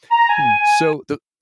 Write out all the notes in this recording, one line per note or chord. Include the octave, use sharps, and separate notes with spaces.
A#5
G#5